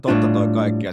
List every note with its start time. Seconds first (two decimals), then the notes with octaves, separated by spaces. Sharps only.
0.08 A2 G3 D4 F4